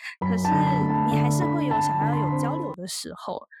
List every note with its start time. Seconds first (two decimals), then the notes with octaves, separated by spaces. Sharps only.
0.21 F#2 B5
0.45 A5
0.52 D3
0.67 B5
0.81 A3
0.89 A5
1.11 D3 B5
1.42 D3 B5
1.71 D3 A5
2.01 D3 B5
2.13 C6
2.24 B5
2.32 C4